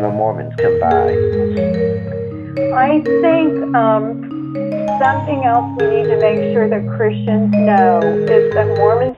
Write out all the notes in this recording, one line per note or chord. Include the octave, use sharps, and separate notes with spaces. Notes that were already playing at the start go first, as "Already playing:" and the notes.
Already playing: A#2 D#5
D#3
A#3
F2 A#4
A#3
G#4
G#2 A#4
G#3 A#4
F3 C#5
A#4
G#2
C#3
D#4
D#4 C#5
A#3
C#4 A#4
C#3
C#4
A#3
C#3
D#4
G#3 C#5
D#5
C#3
G#5
G#2 A#5
C#4
G#2 G#5
D#3 G#4
A#2 A#4
A#4
G#3
C#5
G#3
A#2
G#3
G#3
G#3 D#5
G#3 A#4
D#3 G#4
D#3 A#4
G#2 G#4
D#3 A#4